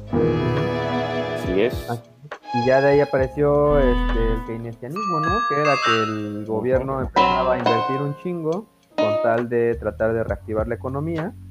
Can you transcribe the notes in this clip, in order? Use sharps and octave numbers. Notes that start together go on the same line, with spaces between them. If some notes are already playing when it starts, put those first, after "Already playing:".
E2 A#2 D#3 B3 G#4 D5 E5
G#5
E1 B3
D6
D6 G#6
C#6 D#6 C7 E7
C#6 E6 F#6 G6 A#6 F7
F#3 C4 B5
C5 F#5
D#4